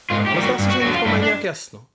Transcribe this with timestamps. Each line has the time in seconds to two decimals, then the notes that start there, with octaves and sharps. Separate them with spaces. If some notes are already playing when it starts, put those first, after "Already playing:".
0.10 G#2 F4
0.26 G4
0.34 D#3 G3
0.43 F#4
0.59 G2
0.70 F#4
0.82 D3 F#3 F#4
0.94 F4
1.06 G2 E4
1.22 D4